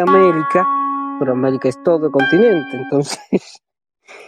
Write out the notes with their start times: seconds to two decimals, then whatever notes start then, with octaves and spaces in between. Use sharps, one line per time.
0.07 C#4
2.19 G5